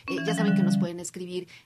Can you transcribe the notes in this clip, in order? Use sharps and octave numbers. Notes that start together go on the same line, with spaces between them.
C#4
E3
F3
G3
D3